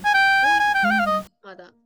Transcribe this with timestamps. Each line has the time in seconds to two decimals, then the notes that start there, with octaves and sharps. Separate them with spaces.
0.05 G#5
0.14 G5
0.44 G#5
0.60 G#5
0.75 G5
0.85 F5
0.91 G5
0.99 F5
1.06 D#5